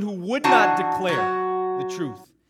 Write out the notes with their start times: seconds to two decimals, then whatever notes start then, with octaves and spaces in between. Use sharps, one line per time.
0.44 E3 D4 D#4 F#4 F#5 A5
1.09 F#3 F#4